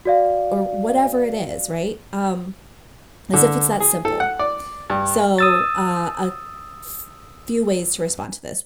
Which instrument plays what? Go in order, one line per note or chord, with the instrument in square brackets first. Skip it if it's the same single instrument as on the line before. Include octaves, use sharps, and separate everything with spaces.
[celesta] F#4 D5 F5
[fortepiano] D3
G#4
A4
F#5
D5
G2
[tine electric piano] D#6 E6 A6